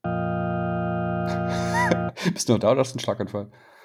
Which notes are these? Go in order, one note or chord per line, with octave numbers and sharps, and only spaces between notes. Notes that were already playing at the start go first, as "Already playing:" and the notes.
F2 A#2 F3 D#5 F5 G5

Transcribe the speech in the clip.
Bist du noch da oder hast du einen Schlaganfall?